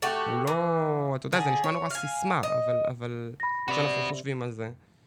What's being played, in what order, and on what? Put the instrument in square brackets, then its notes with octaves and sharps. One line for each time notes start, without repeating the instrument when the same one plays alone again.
[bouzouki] A3 F#4 G4
E3
D3 G#4 G#5
C#5
F5 G#5
D#5
[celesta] B5 A#6
[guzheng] C3 D5 [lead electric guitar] F#4 B4